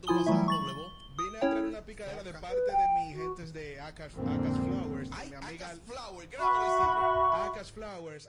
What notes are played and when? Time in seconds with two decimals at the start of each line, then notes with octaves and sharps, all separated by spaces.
0.07 F3 E4 F4 G#5 D#6 G7
0.26 E3 F#3 G3 A3 E4 E5
0.48 C#6 A6 F#7
0.69 G7
1.19 D#6
1.41 C#4 E4 C#5 G5
2.50 B4
2.71 G5
3.12 F#4
4.14 A1 F2 G#2 D3 A#3 C4
6.39 F#4 E5 B5 C#6